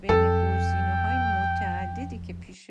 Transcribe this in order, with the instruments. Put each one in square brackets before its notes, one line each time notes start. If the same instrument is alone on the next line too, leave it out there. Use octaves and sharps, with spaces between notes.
[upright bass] F2 [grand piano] A4 [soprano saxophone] G5